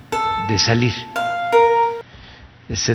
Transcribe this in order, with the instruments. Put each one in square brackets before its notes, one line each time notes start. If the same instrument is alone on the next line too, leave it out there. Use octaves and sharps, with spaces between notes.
[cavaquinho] A4
F5
A#4